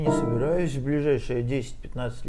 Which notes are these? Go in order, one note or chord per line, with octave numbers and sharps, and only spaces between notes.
D3 E3 G3 D#4 E4 A#4